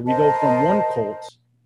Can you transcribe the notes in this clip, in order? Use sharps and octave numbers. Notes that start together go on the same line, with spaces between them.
A#4 C5 D#5 A5